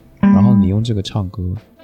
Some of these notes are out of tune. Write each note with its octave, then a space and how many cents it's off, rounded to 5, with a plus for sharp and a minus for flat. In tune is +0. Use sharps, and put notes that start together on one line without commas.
G3 +20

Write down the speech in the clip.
嗯然后你用这个唱歌。